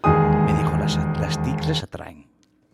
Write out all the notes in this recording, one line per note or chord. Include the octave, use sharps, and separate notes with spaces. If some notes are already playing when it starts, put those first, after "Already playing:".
E1 D#2 G#3 G#4 D#6